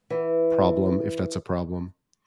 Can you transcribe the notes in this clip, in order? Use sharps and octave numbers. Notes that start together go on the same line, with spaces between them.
E3